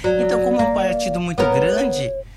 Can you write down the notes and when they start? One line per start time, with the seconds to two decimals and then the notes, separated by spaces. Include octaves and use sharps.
0.04 F#3 D5
0.59 A#3
1.38 B3 A#4 C#5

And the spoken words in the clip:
Então, como é um partido muito grande,